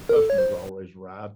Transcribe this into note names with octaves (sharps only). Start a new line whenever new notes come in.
A#4
A4
C#5
C5